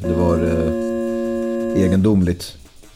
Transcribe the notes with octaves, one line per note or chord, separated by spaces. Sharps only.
A#3 F4 C#5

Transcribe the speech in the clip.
Det var, eh, egendomligt.